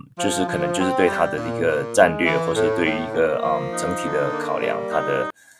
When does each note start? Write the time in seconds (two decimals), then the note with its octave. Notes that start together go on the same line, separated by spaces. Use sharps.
0.19 F3
0.48 F3
0.78 C4
1.07 G3
1.36 A#2
1.67 A#2
1.96 G#3
2.25 E3
2.55 A2
2.85 A2
3.14 A#3
3.44 F3
3.73 D#4
4.03 D3
4.33 A#3
4.62 G3
4.92 D#4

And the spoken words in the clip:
就是可能就是对他的一个战略，或是对于一个嗯、整体的考量，他的